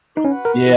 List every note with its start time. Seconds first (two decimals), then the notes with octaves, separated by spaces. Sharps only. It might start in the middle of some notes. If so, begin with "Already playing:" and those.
0.17 D#4
0.25 C#4 F#4 B4 F#5
0.45 A#4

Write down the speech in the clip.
It Yeah.